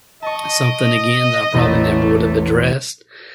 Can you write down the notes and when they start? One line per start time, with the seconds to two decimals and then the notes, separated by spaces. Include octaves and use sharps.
0.22 D#5 A5 C#6
0.63 D7
1.53 A1 E2 A3 B3